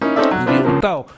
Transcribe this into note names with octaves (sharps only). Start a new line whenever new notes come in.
A#3 C#4 D#4 E4
C4 C#4 D#4 A4 D5 E5
F#3
B3 C4 D4 E4 F4
C#2 C#3 F3 A#3 C4